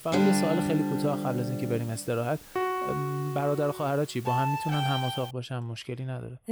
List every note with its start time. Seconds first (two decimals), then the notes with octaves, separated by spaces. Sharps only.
0.12 D3 F3 G3 D4
2.56 F#4
4.24 A5
4.71 G5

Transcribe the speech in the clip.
فقط یه سوال خیلی کوتاه قبل از اینکه بریم استراحت. برادر خواهرها چی؟ با هم می‌تونن هم اتاق باشن؟ مشکلی نداره.